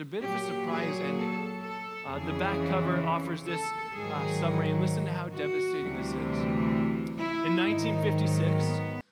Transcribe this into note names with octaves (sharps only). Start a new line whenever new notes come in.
A#2 F#3 G4
G#4
A4
A4
F2 C#3 E3 G#4
A4
G#2 D#3 F#3 G#4
F#4
D2 C3 E3 G3
E4
G#2 D#3 F#3 D#4
B3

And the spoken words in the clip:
a bit of a surprise ending. Uh, the back cover offers this uh, summary, and listen to how devastating this is. In 1956,